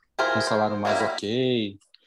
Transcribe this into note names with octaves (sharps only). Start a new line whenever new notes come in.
E4 F4 G#4 A#4 C5
C5
F#3 G3 A#3 D#4 E4
B5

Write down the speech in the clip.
com um salário mais ok,